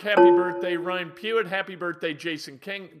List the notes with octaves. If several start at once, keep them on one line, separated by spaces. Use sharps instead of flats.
F4 C#5 A5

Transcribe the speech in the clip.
Happy birthday, Ryan Pewitt. Happy birthday, Jason King.